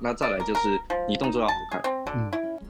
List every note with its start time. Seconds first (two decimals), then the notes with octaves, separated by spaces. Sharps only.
0.22 D5
0.40 A#4
0.55 A#4
0.90 F3
1.24 D#4
1.48 A5
1.71 G#4
1.84 C4
2.07 D3
2.33 E4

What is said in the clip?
那再来就是你动作要好看。嗯，